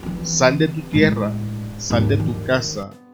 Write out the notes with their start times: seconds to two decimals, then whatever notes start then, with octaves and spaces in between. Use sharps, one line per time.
0.03 E3 C4
0.93 A2 G#3
1.90 D#2 G#2
2.20 D#3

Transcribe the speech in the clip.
sal de tu tierra, sal de tu casa,